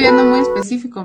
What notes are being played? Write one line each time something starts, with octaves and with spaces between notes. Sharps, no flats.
F#4 A4 B4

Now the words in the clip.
viendo muy específico,